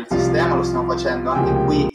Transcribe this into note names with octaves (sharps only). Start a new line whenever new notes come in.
C2 C3 F3 F4 F5
G#5
C#2 C3 F3 A#3 G4 G5